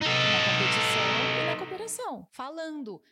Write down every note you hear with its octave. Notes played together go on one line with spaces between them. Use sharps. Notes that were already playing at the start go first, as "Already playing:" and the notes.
D#4 A4